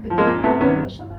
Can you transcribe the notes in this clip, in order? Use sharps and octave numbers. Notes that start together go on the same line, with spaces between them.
F3
G#3 A#3
A#2
C3 A3 B3
D#3 B3 C#4